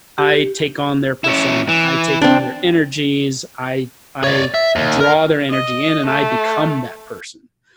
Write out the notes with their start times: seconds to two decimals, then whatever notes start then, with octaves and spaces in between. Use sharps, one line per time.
0.18 G4
1.24 C#4 E4
1.69 E3
2.22 C4 D4
4.24 C#5 D5
4.54 E5
4.76 D#2
5.00 A#4
5.50 D#5
6.06 A3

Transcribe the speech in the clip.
i take on their persona. I take on their energies. I i draw their energy in and i become that person.